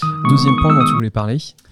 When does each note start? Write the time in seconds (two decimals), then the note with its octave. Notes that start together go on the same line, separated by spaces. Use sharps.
0.02 D#3 D#6
0.24 G#3 B3 C#6
0.47 D#3 C#6
0.58 D#6
0.69 G#3 B3 E6
0.81 D#6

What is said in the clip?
Deuxième point dont tu voulais parler.